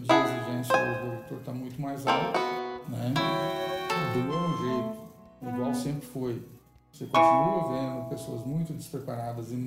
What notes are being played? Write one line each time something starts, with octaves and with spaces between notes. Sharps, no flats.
E4 G#4 F#5 A5
C5 G#5
A#3 C4 A4
B3 F#4
E4 F#4 C#5 G5
F3 A4
C6
A3
B3
E3 C#6